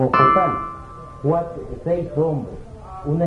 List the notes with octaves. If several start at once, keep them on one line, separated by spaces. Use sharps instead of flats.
C6 D6 E6 F#6 A6 D7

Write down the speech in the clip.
Ocotal cuatro, seis hombres, una